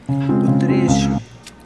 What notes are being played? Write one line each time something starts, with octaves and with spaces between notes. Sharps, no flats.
C#3
G#3 C4 F4
C#3
G#3 C4 F4
C#2